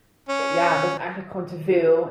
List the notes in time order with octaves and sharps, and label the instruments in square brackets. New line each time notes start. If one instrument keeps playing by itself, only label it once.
[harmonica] C#4